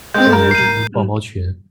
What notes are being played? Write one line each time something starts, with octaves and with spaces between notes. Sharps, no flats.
G#3 C4 G6
A#4
C7 D#7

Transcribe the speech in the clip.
然后有个豹猫群。